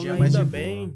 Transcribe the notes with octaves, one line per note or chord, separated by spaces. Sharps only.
C#3 E3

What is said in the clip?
dia é mais Ainda de bem.